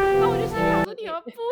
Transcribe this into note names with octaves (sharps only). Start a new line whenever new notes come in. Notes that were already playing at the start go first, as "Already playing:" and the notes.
Already playing: G4
C3 F3 B3
E3 G3 A4